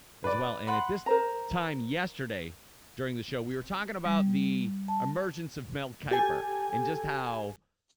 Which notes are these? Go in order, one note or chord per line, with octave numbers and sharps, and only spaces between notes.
B4 D5
F#5 B5 C6
A#4 C5 A#5
G3
A5
G4 A4 G#5